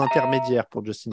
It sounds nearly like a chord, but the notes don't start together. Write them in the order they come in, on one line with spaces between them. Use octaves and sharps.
G#5 A#5 E5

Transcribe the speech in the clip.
intermédiaires pour Justin